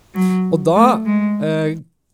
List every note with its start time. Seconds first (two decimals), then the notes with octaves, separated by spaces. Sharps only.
0.14 F#3
0.76 A3
1.05 G#3